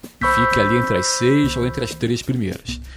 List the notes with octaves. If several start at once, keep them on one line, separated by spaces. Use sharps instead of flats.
C5 B5 C#6 E6 G6 B6